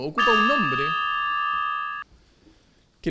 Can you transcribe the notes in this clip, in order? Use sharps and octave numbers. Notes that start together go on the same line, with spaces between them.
D6 D#6 G#6 A6 F7 G7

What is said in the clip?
ocupa un nombre que